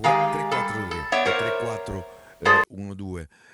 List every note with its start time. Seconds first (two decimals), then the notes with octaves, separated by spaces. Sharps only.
0.04 D#3 G#3 G4 F5 G#5
0.51 G3 A4
0.91 A4
1.12 B3 C#5 D5 E5
1.25 A#4 C5 C#5 E5
2.45 G#3 F4 G#4 A4 C5 D5